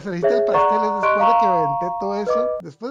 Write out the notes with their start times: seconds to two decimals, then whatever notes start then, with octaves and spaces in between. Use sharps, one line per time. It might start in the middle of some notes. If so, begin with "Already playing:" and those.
0.23 G#4 C#5 E5
0.54 D5 F#5 A#5 C#6 F#6 A6
1.02 G4 D#5 C6 C#6 F#6 D7
1.20 F5 A#5 C#6
2.27 B4 D#5 D6